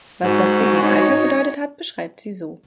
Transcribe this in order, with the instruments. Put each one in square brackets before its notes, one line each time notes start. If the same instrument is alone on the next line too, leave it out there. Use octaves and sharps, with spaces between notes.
[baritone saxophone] G#2 [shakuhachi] F#4
[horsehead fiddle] D#4 C#5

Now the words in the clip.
Was das für ihren Alltag bedeutet hat, beschreibt sie so.